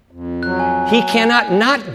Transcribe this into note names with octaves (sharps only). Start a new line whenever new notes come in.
F2
F#3 F#6
G#5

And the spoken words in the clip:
He cannot not